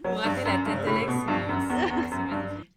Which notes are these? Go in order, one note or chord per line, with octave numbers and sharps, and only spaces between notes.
F#3
G2
F#2
G2
A2
B2
G2
F#2
E2
E2
F#2
G2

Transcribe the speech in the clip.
Pour rater la tête d'Alex, Euh, c'est- magnifique.